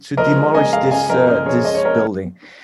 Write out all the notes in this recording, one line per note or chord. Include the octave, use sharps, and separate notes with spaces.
F3 A#4 D#5
G#3
C#3 D#5 G#5
G#3 F5 A#5
C#3 D#5 G#5
F3 A#4 D#5
C#3 A#4 D#5
F3 G#4 C#5
G#3 D#5
C#5
G#3 A#4 D#5